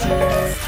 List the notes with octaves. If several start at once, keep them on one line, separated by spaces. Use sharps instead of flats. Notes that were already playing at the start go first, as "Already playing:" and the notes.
C#3 F#3 F5
C#5
C#5
D#5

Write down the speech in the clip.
the best.